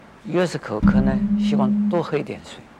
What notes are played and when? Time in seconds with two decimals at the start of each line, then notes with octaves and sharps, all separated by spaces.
0.83 G3 G#3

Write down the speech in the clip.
越是口渴呢，希望多喝一点水。